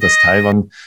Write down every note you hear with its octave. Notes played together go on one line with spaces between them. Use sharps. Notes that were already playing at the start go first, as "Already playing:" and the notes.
Already playing: D#5